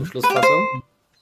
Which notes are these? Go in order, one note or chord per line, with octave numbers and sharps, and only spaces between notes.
B4
G4
F5
C5